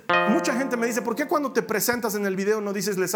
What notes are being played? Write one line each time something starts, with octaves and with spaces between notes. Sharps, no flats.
F3 D#5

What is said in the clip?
Mucha gente me dice, ¿por qué cuando te presentas en el video no dices les